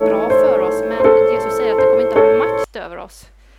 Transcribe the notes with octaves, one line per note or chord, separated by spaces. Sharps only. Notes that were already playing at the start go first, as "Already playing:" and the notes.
Already playing: E3 A3 D#4 A4 C#5
C5
C5
A4
C5
A4 C#5